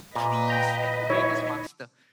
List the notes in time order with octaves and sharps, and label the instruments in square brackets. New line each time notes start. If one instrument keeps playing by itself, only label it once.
[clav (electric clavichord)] A#2 [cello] B4 D#5
[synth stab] G5 A#5 G6
[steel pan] D#4 C#5 [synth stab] E4